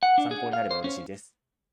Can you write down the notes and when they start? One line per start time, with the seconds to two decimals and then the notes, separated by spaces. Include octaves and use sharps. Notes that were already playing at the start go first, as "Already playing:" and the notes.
0.03 F#5
0.18 D4
0.31 G#4
0.53 F5
0.71 C5
0.84 C#4